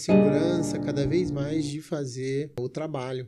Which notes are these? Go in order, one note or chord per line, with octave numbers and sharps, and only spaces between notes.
D2 A#2 G3 D4 G#4 D#5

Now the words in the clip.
segurança cada vez mais de fazer o trabalho.